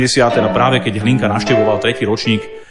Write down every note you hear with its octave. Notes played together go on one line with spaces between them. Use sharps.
F#3 D4 D5 E5 A#5
G#2
F#4 G4 C5 E5 A5
A4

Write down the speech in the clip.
teda práve keď Hlinka naštevoval tretí ročník